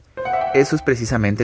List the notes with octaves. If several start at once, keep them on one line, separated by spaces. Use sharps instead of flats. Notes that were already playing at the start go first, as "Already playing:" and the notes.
C5
F#5
E5
G5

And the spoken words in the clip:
Eso es precisamente